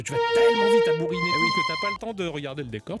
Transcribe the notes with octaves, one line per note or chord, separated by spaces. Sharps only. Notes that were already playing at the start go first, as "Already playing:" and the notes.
A#4
C6